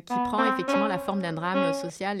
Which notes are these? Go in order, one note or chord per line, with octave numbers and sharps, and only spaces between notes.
B3
C4
C#4
C#4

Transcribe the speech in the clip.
qui prend effectivement la forme d'un drame social